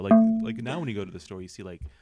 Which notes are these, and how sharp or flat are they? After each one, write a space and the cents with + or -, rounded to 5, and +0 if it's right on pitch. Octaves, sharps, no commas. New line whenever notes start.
A3 +30